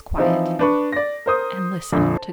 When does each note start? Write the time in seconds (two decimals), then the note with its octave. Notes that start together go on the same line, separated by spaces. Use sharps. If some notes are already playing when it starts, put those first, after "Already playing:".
0.17 E3 F3 C4 D#4 E4
0.59 D4 B4 C#6
0.93 D5 A#6
1.26 A#4 C5 D#6
1.92 A#1 F2 D3